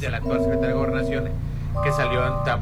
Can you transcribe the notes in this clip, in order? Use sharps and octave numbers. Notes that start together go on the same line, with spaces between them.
B3 C4 A#4 C#5 E5
D5 G5 C6 D6 D#6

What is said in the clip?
de la actual secretaria de Gobernación, que salió en,